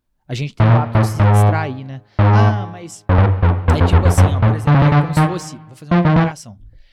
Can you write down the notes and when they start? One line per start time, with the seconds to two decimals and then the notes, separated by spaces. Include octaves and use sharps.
0.60 A2
0.70 A#2
0.95 A2
1.20 G#2
2.19 G#2
3.09 F#2
3.18 G2
3.43 F2
3.68 E2
3.81 F2
3.93 E2
4.05 F2
4.18 F#2
4.42 A2
4.67 D3
4.74 C#3
4.82 D3
4.92 D3
5.17 D#3
5.91 F3
6.05 D#3
6.16 E3